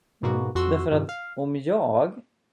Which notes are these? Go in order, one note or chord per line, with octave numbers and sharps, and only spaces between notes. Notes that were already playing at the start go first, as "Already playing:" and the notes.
G#2 B2 A#3 F#4
F2 F#4 C6 E6
G2 C3 D#3 F3
F5